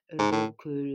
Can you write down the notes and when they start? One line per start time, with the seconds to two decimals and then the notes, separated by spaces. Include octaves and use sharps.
0.19 G#2
0.32 A2